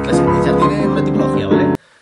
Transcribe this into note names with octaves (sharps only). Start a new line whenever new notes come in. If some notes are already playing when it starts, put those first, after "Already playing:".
Already playing: C#2
C#3 F3 G#3 B3
C#2 B5
C#3 F3 G#3 B3
B5
D3 C6
G3 C4
D3
G3 C4
G2
D3 F#3 A3 C#4